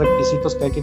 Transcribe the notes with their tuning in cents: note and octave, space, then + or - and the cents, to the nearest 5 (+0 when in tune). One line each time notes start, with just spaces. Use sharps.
C5 -30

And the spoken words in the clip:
requisitos que hay que